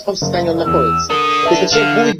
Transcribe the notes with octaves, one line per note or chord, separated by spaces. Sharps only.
F#1
E2 E6
D4 A4 A#4 D#6
B4 E5 A5
D3 F5